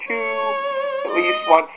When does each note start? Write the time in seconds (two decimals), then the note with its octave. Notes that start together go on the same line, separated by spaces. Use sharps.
0.12 C#5
1.12 D#5